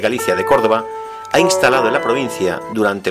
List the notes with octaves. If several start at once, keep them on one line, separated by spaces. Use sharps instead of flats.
A4
F#3
E3
B5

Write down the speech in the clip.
Galicia de Córdoba ha instalado en la provincia durante